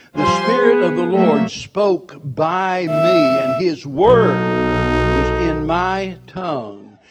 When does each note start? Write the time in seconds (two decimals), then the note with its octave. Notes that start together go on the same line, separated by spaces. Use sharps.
0.17 F3 G3 F4 C5 G#5 C6
0.50 B3 G#4
1.12 F#3 A3 A#3 E5
2.91 E5
4.05 B1 D#4 F#4 A4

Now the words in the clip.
The Spirit of the Lord spoke by me, and his word was in my tongue.